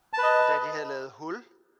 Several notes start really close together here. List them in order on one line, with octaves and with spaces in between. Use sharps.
A5 B4 D#5